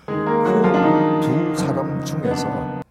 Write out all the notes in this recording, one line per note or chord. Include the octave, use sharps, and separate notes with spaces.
D#2 D#3 G#3 G#4
A#3 A#4
F#3 F#4
F3 F4
D4
D#3 D#4
F#1 F2 F3
B3
D4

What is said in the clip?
그두 사람 중에서